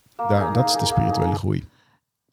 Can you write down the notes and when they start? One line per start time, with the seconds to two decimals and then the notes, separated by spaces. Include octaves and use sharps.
0.19 A#3
0.37 D#4 G#4
0.55 A#3
0.73 D#4 G#4
0.91 A#3
1.10 D#4 G#4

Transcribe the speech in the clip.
Daar, dat is de spirituele groei.